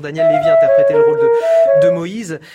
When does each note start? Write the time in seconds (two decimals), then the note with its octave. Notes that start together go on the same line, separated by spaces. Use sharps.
0.18 E5
0.32 F5
0.42 E5
0.67 C#5
0.92 A#4
1.17 A#4
1.41 E5
1.67 C#5